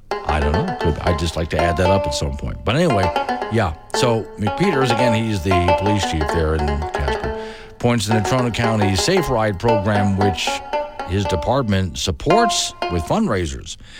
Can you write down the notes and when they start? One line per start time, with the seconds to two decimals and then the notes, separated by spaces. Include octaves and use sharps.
0.11 G#3
0.29 G#3
0.42 A3
0.54 A3
0.68 B3
0.81 A3
1.07 G#3
1.59 F4
1.85 D4
2.90 F4
3.03 D4
3.16 C#4
3.29 B3
3.42 G#3
3.94 A3
4.47 C#4
4.63 G#3
4.73 A3
4.81 B3
4.90 C#4
4.99 D4
5.51 F4
5.68 D4
5.86 D4
6.03 B3
6.21 G#3
6.29 A3
6.59 F#3
6.68 G#3
6.82 F#3
6.95 G#3
7.08 A3
7.15 G#3
7.24 A3
8.11 F#3
8.25 F#3
8.39 G#3
8.64 G#3
8.81 F#3
8.98 G#3
9.17 G#3
9.68 D4
9.95 B3
10.21 B3
10.47 C#4
10.73 D4
10.99 C#4
11.25 D4
12.30 F4
12.82 F4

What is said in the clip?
I don't know. Could I just like to add that up at some point? But anyway, yeah. So McPheeters again, he's the police chief there in Casper, points to the Natrona County Safe Ride program, which his department supports with fundraisers,